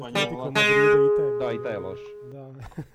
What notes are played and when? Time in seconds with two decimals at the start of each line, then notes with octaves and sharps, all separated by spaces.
0.15 G3
0.55 G#3